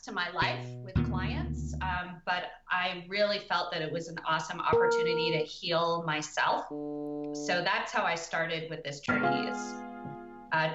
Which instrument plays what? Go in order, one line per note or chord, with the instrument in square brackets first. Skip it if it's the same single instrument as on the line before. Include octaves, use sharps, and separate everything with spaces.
[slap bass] B2
D2 A#2 D#3 B3
[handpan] A#4
[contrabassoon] D3
[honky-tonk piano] A#1 F6 [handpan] G#3 B3
[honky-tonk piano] F4 G#4 [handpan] F5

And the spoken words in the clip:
to my life with clients, um, but I really felt that it was an awesome opportunity to heal myself. So that's how I started with this journey: is uh,